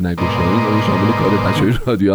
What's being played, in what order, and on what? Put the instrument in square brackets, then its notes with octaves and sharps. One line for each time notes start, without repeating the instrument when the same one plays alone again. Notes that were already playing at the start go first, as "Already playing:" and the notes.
[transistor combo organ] G#2 B2 A#4 C5 D5 D#5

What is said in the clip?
نگوشاییم آیا شامل کار بچه رادیو